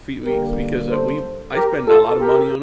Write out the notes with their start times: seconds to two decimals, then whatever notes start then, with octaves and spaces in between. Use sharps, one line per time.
0.25 D3 G3 A#3 G4 A#4
0.90 A4 C5
1.55 G4 A#4
1.88 F4 A4
2.20 G4 A#4